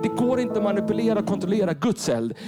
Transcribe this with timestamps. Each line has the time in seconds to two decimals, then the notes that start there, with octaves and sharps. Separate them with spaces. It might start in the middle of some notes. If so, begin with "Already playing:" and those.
Already playing: E3 A3 A4
0.11 A2
0.22 B4
0.31 A2
0.50 A3 D#5
0.70 E3
0.89 A2
1.09 D#3
1.29 F#2
1.48 F#2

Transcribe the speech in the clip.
Det går inte att manipulera kontrollera Guds eld.